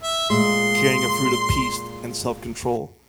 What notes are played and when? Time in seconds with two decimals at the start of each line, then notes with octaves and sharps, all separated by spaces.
0.03 E5
0.30 A#2 G#3 C6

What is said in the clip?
Carrying a fruit of peace and self control